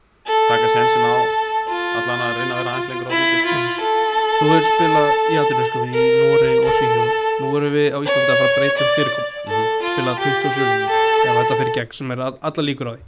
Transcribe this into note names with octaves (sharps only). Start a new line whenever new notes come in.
A4
F4
E4
F4
A4
A#4
A4
C#5
D5
A4
F4
G4
G4
A4